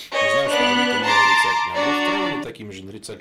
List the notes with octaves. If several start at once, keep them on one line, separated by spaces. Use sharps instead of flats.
C#5 D#5
B3 D4 F#6
A5 A#5 C6 D6 A6
D4 F#4 D5 A#5